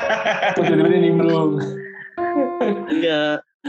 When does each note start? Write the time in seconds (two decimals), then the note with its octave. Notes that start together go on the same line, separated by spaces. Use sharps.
0.02 C#5
0.57 G3
2.18 F4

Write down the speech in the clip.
Tiba-tiba dia nimbrung. Iya,